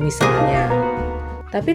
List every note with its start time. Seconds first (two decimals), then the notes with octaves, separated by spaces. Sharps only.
0.21 A#2 A#3 G#4 C5
0.37 D#4 F5 A5
0.70 B3 A#5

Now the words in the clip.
misalnya. Tapi